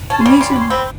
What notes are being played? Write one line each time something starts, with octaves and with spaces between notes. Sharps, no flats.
C#4 A5
C6
G3 B5
G3 C6
B5
C#4 C6
C4 B5